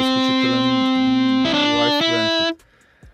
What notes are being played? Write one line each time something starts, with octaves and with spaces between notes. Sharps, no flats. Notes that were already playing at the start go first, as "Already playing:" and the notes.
Already playing: C4
E4
D4
E4